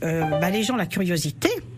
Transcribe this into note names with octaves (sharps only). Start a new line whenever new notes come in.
G5
D5
G5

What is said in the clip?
euh, bah, les gens la curiosité